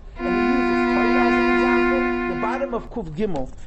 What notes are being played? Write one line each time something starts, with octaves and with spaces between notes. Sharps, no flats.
B3 F4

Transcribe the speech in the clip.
and he uses Torah as an example. The bottom of Kuf Gimel